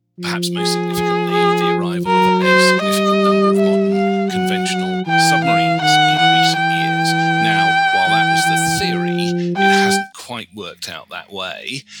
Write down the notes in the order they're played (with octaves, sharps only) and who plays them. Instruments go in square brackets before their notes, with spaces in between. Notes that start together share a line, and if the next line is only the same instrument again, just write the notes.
[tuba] F3
[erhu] G#4
G#4
G#4
[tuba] F#3 [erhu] A#4
[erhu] C5
[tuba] G3 [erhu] D#5
[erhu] E5
F5
[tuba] F#3 [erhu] F#5
[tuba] F#3
[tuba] E3 [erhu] G5
[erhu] F5
[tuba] D#3 [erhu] F#5
[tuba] E3 [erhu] F#5
[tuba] E3 [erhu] G5
[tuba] E3
E3
F3
[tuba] G3 [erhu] G5